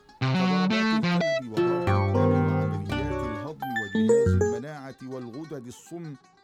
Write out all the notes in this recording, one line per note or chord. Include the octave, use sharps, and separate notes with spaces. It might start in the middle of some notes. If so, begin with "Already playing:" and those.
C3
F#3
A3
F3
E5
B2 F3 E6
G2 G4 C#6
D#3 B3 A#4 C5
C2 D4 D6
F#4 C#5
G5
A6
A3
A#4
F#2
G#4